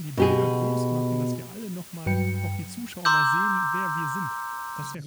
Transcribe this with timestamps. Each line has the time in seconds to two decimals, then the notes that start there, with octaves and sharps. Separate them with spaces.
0.17 B2 G4 G#4
2.06 G2 F#3 B4 G5 C#7
3.05 A#5 C6 D6 E6 G6